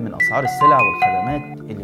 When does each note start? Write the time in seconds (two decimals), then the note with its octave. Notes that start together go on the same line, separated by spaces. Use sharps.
0.20 B6
0.45 F#5
0.61 C6
0.79 D#7
1.02 F#5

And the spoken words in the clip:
من أسعار السلع والخدمات اللي